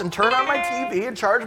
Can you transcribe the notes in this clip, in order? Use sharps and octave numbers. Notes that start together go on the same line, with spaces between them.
B4
C5
G4
D#4
F4